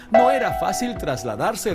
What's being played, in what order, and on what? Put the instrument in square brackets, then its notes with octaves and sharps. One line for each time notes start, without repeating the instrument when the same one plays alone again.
[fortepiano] E5 F#5 G5